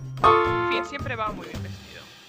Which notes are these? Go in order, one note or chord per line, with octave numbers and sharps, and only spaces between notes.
F4 A4 C#6 D#6